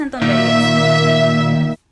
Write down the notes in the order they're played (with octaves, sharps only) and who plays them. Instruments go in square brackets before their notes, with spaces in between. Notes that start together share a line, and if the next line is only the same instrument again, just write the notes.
[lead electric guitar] A#2 [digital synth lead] D#3 [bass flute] A#3 [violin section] E5